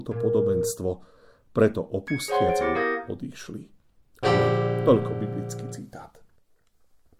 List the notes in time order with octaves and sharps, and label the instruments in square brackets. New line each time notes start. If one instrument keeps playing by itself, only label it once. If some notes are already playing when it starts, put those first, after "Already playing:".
[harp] A#2
[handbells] G#6 C#7
G#4 C5 C#5 F#5 C6
A6 D7
B3 E4 G4 D6 A6 C#7
A#4 F5 D#6 G6 G#6 A#6
[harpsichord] A#1 D3 G4 A4 B5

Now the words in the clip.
to podobenstvo, preto opustiac ho odišli. Amen. Toľko biblický citát.